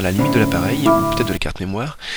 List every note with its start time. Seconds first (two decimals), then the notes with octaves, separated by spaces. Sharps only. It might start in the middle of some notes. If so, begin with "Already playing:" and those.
0.19 A2 D3 C#4 C5 B5
0.86 E4 B5 D6 F6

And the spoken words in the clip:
la limite de l'appareil ou peut-être de la carte mémoire